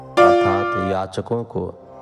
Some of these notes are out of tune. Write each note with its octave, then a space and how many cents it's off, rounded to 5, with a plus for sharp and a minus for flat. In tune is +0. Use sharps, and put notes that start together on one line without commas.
F4 +0 D5 +0